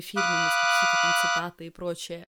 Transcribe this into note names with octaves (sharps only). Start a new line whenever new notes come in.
F5 B5 D6 D#6 F#6